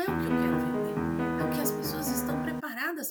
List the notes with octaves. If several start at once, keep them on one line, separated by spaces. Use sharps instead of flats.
E2
B3
D#3
G#3
E2
B3
D#3
G#3
D#2
B3
D#3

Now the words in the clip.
é o que eu quero vender, é o que as pessoas estão preparadas